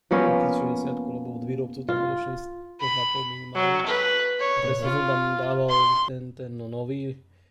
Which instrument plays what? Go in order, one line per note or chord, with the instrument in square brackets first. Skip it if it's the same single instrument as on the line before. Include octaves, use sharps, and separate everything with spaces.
[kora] F3 A#3 B3 C#4
F4
[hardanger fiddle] B5
[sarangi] F#3
B4
C#5
F4
C6